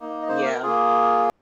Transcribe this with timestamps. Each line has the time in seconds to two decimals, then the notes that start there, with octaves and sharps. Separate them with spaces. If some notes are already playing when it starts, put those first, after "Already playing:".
Already playing: A#3 D#4
0.22 D#5
0.29 C5
0.46 A#4
0.63 A#3 F4 G#4